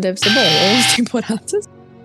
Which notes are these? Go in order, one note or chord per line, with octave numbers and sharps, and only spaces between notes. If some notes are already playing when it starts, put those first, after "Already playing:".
B1 G5